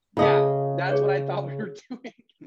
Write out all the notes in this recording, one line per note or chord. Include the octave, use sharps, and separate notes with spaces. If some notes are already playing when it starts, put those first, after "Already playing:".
C#3 F4 G#4 D#5 A5
G#4 C#5